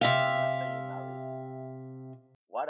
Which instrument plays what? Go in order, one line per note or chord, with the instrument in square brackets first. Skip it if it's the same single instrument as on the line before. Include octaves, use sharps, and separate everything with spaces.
[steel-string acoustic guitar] C3 E5 F5